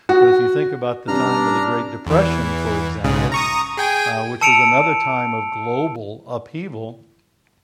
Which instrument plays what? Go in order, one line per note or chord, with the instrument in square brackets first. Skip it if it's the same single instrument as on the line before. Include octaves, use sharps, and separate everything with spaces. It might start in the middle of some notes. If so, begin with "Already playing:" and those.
[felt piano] F#4
[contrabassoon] G2 [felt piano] C3 C#4 [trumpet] D4 [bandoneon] A#5 F6
[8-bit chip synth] E2 E3
B1 G#2 C#3
A#5 C#6 D#6
G#4 G5 G#5
[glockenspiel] A5 E6 C#7 D7 F7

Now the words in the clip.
but if you think about the time of the Great Depression, for example, uh, which was another time of global upheaval,